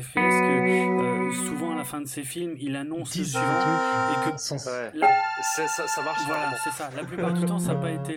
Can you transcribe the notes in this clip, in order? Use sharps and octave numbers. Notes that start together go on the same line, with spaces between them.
F#3 B3
C4 A#4
G5 A5 F6
F3
C#3